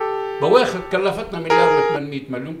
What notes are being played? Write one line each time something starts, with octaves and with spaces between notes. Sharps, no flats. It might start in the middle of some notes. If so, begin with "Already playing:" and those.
Already playing: G4 A4
G#4 A#4